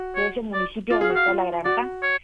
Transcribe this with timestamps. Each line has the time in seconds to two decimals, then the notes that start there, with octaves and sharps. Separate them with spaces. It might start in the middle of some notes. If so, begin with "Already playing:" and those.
Already playing: F#4
0.16 C#5
0.53 D5
0.90 F4 D5
1.01 G#4 F5
1.10 F#4
1.15 F5
1.28 F4
1.65 F#4 D5
2.03 C#5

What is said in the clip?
de ese municipio donde está la granja,